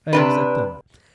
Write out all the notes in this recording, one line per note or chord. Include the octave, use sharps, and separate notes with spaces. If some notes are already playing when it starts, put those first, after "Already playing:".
C3 D4 B4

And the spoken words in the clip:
Exactement.